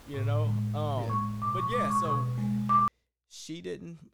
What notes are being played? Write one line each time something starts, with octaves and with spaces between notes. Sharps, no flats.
A2
G#3
A2
G#3 C#6
B2 D6
C#6
G#3 D6
C#6
B2 C#6
G#3
D6